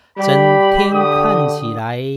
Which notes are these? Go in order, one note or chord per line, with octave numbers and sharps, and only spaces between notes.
G3 G4 B5
D3 D#6